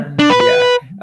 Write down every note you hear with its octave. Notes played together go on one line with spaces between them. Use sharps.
D4
B4
B4